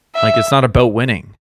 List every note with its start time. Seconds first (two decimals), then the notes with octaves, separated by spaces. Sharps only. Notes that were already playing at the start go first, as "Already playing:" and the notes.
0.15 E5